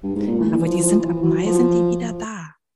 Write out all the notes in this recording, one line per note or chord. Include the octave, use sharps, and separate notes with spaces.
G2
G#2
A#2
E3
E3
F3
F3
E3
F#3
F3